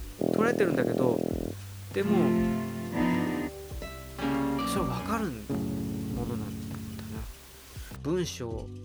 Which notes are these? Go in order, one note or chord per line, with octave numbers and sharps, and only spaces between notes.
E1
C3 F3 A3 F4
D3 E3 F3 B3 D4 D#4
E5
C#3 G3 A#3 C#4
B1 D5
F#2 G#5
F#2 A2 C#3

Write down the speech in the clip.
捉えてるんだけどでもそれ分かるものなんだな。文章